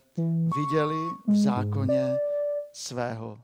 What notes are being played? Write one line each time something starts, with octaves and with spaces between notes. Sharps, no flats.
E3
C#6
G#3
G#2
D5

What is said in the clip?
viděli v zákoně svého